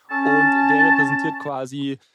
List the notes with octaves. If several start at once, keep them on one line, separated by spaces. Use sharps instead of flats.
C#4 A5